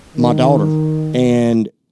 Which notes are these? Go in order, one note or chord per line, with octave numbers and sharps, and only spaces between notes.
D#3